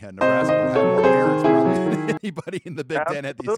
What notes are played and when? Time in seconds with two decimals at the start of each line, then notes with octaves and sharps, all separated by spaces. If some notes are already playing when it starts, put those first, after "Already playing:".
0.21 C3 C5 D#5
0.41 D#3
0.49 C5 D#5
0.62 C3
0.75 A4 C#5
0.83 F#3
0.98 A4
1.03 C3 G#4 C5
1.24 D#3
1.44 C3 E4 G#4
1.65 F#3
1.86 D#3